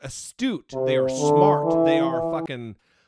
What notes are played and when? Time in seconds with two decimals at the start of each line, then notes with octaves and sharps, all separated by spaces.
0.73 C3
1.18 D3
1.64 E3
2.09 E3